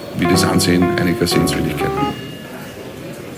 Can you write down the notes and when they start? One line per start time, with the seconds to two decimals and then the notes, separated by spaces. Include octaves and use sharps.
0.25 F4
0.33 G2 E3 F#4
0.82 F4
1.31 D2 C#3 E3 F#4
1.81 G4
1.97 G#4